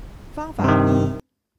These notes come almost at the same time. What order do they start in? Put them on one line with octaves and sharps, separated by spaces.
G2 C3 D#3